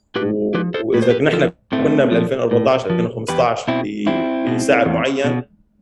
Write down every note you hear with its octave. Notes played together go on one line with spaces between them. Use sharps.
A2 G4 B4
F3 G4 B4
A4 C5
A2 B4
C5
G4 B4
F3 F4 A4
A2 A3 C4
F3
A2
F3
E2 G4 B4
B2 C4 E4
E2 C4 E4
B2
E2
B2